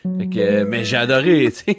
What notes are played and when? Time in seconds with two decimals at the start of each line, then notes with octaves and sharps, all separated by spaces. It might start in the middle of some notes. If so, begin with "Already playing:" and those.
0.05 F#3
0.38 B4
0.50 G#3
0.80 A6
1.26 D#4